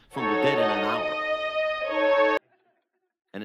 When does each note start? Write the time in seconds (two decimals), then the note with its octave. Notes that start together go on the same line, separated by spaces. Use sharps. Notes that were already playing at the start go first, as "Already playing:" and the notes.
0.16 D#4 F#4 A4 C#5
0.58 D#5
1.01 D#5
1.86 D#4 A4 C#5